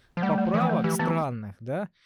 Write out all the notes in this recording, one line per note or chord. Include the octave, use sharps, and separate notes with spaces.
F3
G3 A3
A3
E3 F3
A3
E3 G4
E3 B3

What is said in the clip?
поправок странных, да,